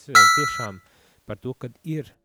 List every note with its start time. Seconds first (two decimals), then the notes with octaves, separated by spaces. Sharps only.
0.15 E6 F6 B6